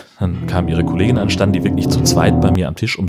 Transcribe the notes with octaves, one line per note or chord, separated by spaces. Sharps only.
E1
E3
E2
C#3
F#1
F#1
F2
D3
E1
F3
E2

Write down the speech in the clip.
Dann kam ihre Kollegin an, stand die wirklich zu zweit bei mir am Tisch, um